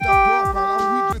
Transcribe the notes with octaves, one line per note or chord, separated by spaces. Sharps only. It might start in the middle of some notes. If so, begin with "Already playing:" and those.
Already playing: G5
G4
G4